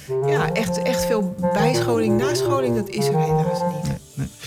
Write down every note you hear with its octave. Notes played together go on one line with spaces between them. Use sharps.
C3
C#3
D#3
F3
F3
F3
D#3
A#2
A#2
G#2
A#2
C3
A#2
C3
A#2
C3
A#2
C#3
D#3
D#3
F3
F3